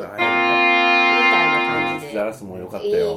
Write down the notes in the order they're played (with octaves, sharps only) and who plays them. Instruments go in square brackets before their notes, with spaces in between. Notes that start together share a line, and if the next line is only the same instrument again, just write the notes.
[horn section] A#3 C4 F4